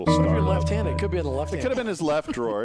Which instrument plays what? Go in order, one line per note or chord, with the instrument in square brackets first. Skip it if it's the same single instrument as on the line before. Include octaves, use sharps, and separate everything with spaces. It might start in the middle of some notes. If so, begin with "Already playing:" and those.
[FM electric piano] E2 D#3 D5 B5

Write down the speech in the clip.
What if startup. you're left handed? It could be in the left It could have been his left drawer.